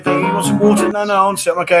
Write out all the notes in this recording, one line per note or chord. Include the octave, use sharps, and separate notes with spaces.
D3 C#5
F2 A#4 B4
G#2 C#3
F#2 G#3 C#4
D#4 F4 F#4 C#5 D5